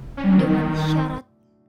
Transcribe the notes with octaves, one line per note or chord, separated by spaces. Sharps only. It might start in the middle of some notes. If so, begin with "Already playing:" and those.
C#4
G3
F#3
D#3